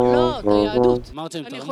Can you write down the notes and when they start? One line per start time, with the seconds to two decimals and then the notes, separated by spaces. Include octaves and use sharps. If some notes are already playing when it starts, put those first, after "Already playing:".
Already playing: B2
0.45 G#2
0.74 B2